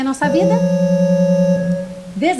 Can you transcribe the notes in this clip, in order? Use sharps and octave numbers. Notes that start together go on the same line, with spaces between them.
F3 F#3 C#5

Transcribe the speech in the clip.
a nossa vida. This